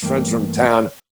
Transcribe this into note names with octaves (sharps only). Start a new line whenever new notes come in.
G2 E3 A3 A#3 G5